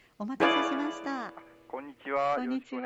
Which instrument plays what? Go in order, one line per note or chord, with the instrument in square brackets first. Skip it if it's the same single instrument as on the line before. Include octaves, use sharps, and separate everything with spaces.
[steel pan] E4 G#4 B4 C#5 D5 F5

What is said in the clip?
お待たせしました。こんにちは。こんにちは。